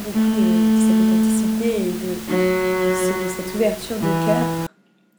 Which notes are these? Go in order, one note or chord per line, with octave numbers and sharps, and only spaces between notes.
A3
F#3
E3